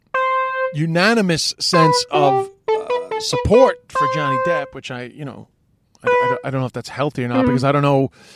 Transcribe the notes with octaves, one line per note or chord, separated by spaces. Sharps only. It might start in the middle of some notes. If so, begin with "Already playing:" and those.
C5
C5
B4
F#4
G4
A4
B4
A4
B4
B4
C5
B4
C4
B3